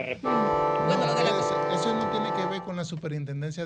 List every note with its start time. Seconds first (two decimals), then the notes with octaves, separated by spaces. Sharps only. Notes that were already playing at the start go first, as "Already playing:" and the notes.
0.25 D3 E3 F3 G4 A4 D5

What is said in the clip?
al respecto? No, es- eso no tiene que ver con la superintendencia